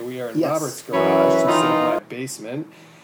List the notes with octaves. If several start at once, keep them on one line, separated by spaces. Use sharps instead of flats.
F#2 E3 B4 C#5 E5
D#3 E3 D#4 F4